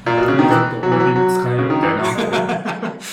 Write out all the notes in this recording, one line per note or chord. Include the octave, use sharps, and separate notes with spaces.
A#2
B2
C#3
D#3
E3
F#3
E3
F#3
F#3
B2
C#3
D#3
E3
F#3
G#3
F#3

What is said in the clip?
うん。なんかちょっとお前ビーム使えよ、みたいな。わ